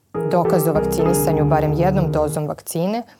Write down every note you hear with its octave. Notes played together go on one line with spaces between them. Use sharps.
E3 G#4 A#4
E3 G4 A4
C2 G#4 A#4
A4
D3 G#4 A#4
D2
D2
D#2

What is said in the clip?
dokaz o vakcinisanju barem jednom dozom vakcine